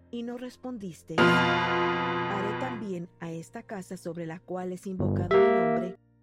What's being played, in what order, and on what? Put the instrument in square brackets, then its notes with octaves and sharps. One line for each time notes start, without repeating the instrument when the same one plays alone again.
[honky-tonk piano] F2 B2 B3 F4 F6
[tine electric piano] G1
[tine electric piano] A#3 E5 [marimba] G4